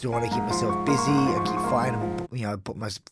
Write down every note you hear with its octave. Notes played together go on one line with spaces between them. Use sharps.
A#3 G#5
G#2 A#5
F3 C6
G#2 C#6
A#3 C6
C#6
G#2 C6
C#6
F3 C6
C#6
G#2 C6
C#6
A#3 C6
G#2
F3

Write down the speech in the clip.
Do I want to keep myself busy and keep fighting and you know put my